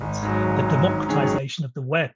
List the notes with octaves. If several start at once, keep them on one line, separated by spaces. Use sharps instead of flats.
G#1
G#2 F#3
G#1
G#2 F#3
G#2
D#3 F#3 C#4 G#4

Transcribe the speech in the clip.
It's the democratization of the web.